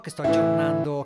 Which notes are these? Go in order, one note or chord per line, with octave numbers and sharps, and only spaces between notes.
A2 E3 E4